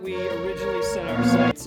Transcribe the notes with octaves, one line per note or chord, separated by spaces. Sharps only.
A#4 C#5
A#4 C#5
A#2 F3 B3 C#5 F5